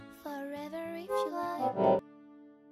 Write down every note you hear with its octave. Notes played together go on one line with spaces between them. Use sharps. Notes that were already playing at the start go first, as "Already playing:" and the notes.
G#4 C5
F4
A#2 B3 C4
A2 C3 D#3 F#3 G3 A3